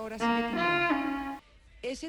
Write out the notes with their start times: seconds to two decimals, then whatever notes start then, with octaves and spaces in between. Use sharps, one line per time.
0.20 A#3
0.56 F4
0.91 C#4